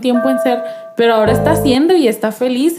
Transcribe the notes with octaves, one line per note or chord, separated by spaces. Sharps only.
E5 D6 G6
G#1 A4 C5 D5 F5 G5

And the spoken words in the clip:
tiempo en ser, pero ahora está haciendo y está feliz.